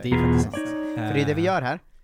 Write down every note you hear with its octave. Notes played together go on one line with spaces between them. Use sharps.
E2 B2 B3 F4 G#4 A#5
D#4 C#5 D5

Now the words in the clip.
Det är faktiskt sant. Festen. För det är det vi Eh, gör här,